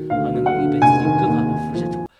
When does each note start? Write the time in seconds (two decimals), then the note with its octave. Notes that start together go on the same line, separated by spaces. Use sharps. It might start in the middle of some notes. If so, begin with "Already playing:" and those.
Already playing: D#3 F#3
0.10 D2 F5
0.34 F#3
0.46 F#5
0.58 D3
0.81 F1 G#5
1.05 D#3
1.28 D#2
1.52 D#2
1.74 F3